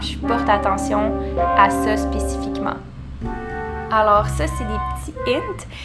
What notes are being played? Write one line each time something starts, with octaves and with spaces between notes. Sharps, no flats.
C#4 G4 D5
C5 F5
A#2 C4 F#4 G4 A4
D2
C2 F#5 C#6
D5 F#5 C6
A1 B4 C5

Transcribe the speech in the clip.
je porte attention à ça spécifiquement. Alors ça, c'est des petits hints